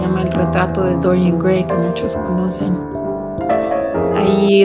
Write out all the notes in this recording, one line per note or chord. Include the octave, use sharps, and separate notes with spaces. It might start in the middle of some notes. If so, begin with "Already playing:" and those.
Already playing: E2 C5 D5
E2
C#3
E3
A#3 C5 D5
D2
D3
G3
F5
A3 D5 E5
C#5 D#5
F2 G#4 A#4
G#4
G4 A4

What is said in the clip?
llama El retrato de Dorian Gray, que muchos conocen. Ahí